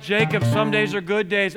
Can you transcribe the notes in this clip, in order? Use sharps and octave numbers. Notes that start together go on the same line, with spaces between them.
D#3
D#3
A#2
D3